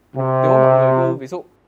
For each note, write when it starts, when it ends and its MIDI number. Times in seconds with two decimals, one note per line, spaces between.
0.17 1.13 48